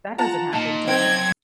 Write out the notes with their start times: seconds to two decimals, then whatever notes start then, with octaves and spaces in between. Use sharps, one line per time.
0.18 F4 F#5 A5 A#5
0.53 A#2 D#4 A5
0.88 F#2 C4 G5 G#6